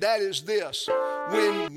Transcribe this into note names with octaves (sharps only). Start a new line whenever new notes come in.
D4 A4 C5
E4 G#4